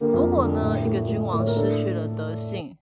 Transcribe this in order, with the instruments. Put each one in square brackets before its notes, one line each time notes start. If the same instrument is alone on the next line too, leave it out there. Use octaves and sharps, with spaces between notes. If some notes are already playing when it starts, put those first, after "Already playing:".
Already playing: [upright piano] D3 A#3 G4
F2
D3
A2
A2
A2
A2
C#5
A#4
D4 A4